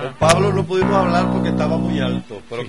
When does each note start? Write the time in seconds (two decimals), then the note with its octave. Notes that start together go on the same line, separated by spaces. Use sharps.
0.21 G#1
0.81 B1